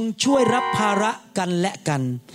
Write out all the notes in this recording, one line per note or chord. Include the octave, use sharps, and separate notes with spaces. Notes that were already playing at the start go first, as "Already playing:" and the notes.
F#4 A#4 G5 B5 C6